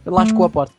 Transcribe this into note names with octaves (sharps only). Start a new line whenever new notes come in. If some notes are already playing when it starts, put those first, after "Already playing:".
A3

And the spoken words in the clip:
Lascou a porta.